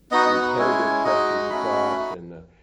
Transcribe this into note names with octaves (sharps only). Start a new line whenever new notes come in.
B3 D#4 F#4 D#5
D#5
B4
G#3 C#4 E4 C#5
G#3 D#4 F#4 D#5
A3 C#4 F#4 B5
D#4 F#4